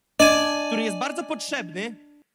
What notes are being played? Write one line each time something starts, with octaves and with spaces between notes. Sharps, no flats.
D4 D5 D#5 G#5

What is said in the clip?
który jest bardzo potrzebny,